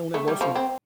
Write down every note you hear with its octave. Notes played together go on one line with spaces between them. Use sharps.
A3
G3
F3
C4